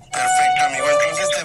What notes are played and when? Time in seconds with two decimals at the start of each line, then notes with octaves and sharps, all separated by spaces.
0.15 F#5
0.78 D5